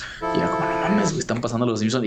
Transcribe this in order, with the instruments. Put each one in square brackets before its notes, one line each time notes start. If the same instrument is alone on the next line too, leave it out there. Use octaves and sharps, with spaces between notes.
[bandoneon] F3 E4 A4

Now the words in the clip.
Y era como, no mames, están pasando los Simpsons.